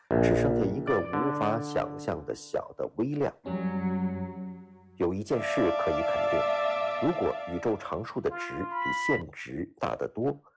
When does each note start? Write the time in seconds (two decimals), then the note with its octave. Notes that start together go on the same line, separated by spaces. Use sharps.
0.11 A#1
0.87 D5
1.13 D3
3.46 F#2 F#3 G3 C#4
5.33 D5 E5 F5 A5
8.30 F4
8.71 B5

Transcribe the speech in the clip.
只剩下一个无法想象的小的微量。有一件事可以肯定：如果宇宙常数的值比现值大得多，